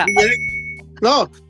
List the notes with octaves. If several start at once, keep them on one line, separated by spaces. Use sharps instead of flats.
C#7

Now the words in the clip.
No,